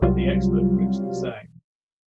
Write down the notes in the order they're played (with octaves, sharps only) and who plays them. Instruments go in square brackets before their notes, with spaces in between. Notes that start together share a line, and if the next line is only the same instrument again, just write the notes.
[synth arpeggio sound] C2 C3 F#3 G3 F4